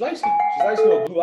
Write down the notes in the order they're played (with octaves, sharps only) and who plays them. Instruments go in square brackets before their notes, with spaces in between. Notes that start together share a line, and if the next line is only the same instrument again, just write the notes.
[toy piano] G#5
F#5
F5
A4
E5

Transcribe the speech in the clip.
light skinned. She's light skinned with blue